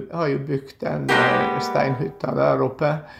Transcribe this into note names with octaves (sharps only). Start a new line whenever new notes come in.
G3 G#3 A#3 B3 G4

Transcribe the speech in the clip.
har jo bygd den eh, steinhytta der oppe.